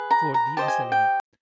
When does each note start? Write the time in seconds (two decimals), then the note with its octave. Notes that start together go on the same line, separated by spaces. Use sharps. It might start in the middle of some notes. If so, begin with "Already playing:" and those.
Already playing: G#4 B4
0.11 A#5
0.34 A#5
0.57 G4 C5 D#5 A5
0.68 G#5
0.92 G5